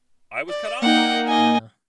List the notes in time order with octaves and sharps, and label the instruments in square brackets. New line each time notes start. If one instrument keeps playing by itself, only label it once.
[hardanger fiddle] D5
[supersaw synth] A#3 D#4 [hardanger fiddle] F#5 G5
[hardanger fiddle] D#5 G#5